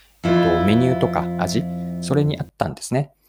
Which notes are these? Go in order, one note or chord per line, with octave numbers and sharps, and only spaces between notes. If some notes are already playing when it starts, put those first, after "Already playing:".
F2 E4 F4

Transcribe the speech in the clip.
えっと、メニューとか味、それにあったんですね。